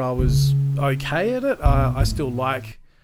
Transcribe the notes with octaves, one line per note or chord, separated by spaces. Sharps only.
D3
C#3
B2
A2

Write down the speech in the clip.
I was okay at it. I, I still like